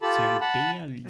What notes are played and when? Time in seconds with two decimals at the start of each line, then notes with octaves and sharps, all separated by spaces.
0.02 F4 G4 A4 A5 B5
0.41 F#5 A5 B5